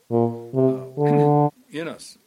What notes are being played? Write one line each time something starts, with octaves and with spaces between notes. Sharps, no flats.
A#2
C3
D3